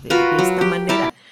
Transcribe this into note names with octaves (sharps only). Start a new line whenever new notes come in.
F4 F#4 A#4 B4
F#3
G4
E4 G4 A#4 A5